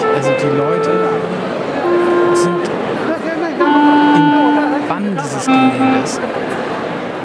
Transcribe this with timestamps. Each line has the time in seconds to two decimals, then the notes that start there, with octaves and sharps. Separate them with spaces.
0.02 A4
0.23 C5
0.42 A4
1.84 F4
3.60 F4
3.66 D4
5.48 C4
5.78 C4